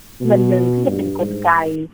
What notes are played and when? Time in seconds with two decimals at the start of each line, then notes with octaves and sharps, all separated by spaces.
0.20 B2
0.86 G2
1.19 G#2